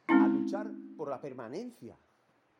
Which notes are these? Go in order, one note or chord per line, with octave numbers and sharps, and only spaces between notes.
G#3 C4 C#4 E4